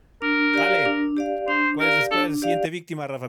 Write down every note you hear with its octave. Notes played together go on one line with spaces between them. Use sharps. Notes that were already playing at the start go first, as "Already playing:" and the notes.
D4 A#4
G4 D5 F5
D4
G4 D5 F5
D4 C5
G4 A#4 D5 F5
D4 A4
G4 D5 F5